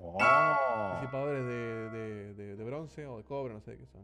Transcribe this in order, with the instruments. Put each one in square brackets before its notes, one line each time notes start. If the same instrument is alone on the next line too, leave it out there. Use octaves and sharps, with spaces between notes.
[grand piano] E5 C#6 E6 F6 C#7 E7